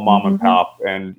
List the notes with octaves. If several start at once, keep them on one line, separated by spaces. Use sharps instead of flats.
G3
G3
A#3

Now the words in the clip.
mom and pop. And